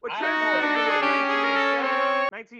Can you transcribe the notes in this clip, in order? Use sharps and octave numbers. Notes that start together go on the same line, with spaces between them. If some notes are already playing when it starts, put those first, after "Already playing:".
D#4 F#4
D4
A4
G#4
C#4 G4
G#4
A#4
A4
C4 C#5